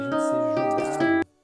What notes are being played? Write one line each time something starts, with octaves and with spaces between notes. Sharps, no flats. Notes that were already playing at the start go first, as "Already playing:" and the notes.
Already playing: C#4
D#4
G4
G4
E4